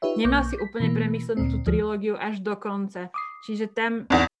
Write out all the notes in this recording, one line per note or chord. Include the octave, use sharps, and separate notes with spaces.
D#4 F4 G4 B4 C#5 E5
B1 A#3 C#6 D6 G6
B6
B2 E3 A#3
D2 A#2 C4
D2 F3
D6 D#6 C7
G1 E2 C4 D#4 F#5